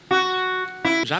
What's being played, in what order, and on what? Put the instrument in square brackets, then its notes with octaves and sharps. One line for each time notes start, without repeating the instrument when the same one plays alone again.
[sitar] F#4
E4